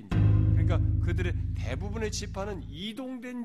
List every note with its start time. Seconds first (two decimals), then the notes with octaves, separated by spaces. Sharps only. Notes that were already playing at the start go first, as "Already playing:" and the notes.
0.11 G#1 E2